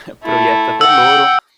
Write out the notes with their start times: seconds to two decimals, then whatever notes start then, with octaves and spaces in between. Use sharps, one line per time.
0.24 A3 E4
0.81 F#5 G5 E6